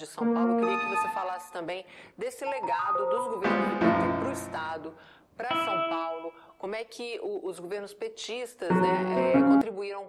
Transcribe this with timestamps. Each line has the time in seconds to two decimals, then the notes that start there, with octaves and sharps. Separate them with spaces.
0.21 A#3
0.63 A5 D#6
2.46 A5
2.63 A#5
2.79 D#6
2.95 C5
3.17 B5
3.44 G3 G#3 B3 C4 F4 G4
3.81 B1 F#2 A2 F3
5.51 E4
8.70 F#3
9.16 C4
9.34 C#3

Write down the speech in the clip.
de São Paulo. Eu queria que você falasse também desse legado dos governos do PT para o estado, para São Paulo, como é que o, os governos petistas né, é, contribuíram